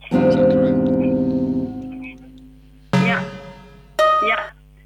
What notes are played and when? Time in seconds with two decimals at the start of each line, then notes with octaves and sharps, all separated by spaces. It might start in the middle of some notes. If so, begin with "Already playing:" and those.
0.11 E2 G#2 C3 C4 D4 F4
2.93 C#3 F#3
3.99 D#5